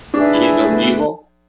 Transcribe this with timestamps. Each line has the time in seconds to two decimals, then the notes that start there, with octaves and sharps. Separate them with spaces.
0.13 D4 G#4 B4 E5 G#5
0.33 E4
0.63 A3
0.72 B3
0.83 B3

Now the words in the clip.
Y nos dijo